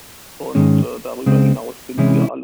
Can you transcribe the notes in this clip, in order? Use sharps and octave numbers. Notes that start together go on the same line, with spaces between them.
G#2 D#3 G#3 C#4
C#2 C#3 G#3 C4
C3 E3 G#3 C#4 E4